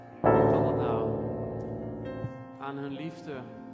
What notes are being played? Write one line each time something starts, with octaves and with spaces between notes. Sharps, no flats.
A1 D2 A#2 E4 A4 A#4